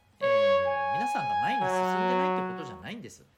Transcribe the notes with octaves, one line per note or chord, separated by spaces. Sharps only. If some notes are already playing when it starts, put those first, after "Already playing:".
C#5
G#5
F#3